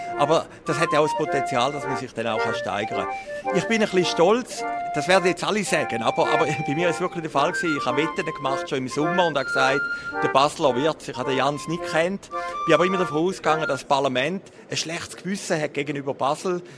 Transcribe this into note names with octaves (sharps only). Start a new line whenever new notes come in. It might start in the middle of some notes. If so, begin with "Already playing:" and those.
Already playing: F5
F4 A#4
F4 C5 D6
D6
C6
A#5
D5
F4 C5 F5
D4 G4 A#4
D5
D4 G4 A#4 F5
D5
F5
G5
D4 G4 C5 F5
G5
D5
D4 G4 C5 G5
F5
D5
F5
D4 A#4
D5
D4 A#4 F5
F4 C5
F4 C5 G5
F4 A#4
F4 A#4
D4 A#4
G6
F6
D6
D4 A#4 C6
F4 C5
C6
F4 C5 D6
G6
F6
D4 G4 A#4
D4 G4 A#4
D4 A#4
A#5
D4 A#4 C6
F4 C5
F4 C5 D6
C6
D6
F4 A#4
F4 A#4 G6
F6